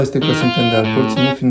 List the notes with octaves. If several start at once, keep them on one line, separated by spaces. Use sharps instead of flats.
D#3
F4
A2
C#4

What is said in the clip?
este că suntem de acord să nu fim